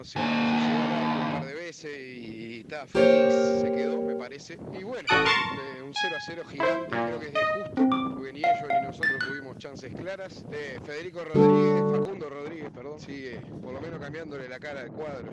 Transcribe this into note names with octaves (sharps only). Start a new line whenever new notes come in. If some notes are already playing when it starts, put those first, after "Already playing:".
D#2 G#5
A#3 G4 A#4 C5 C#5
A1 F#4 A4 D#6 F#6 D7
A#4 A5 C6 C#6 A6
G#5
E4 C5
A#2
D#5
C4
D6
F5
F5
A6
F#6
D3 G3 A3 F#4 A4